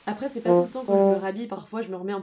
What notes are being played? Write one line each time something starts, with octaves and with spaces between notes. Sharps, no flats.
F3
G3